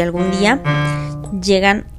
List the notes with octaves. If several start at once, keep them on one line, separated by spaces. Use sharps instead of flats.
F3
D3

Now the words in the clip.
algún día llegan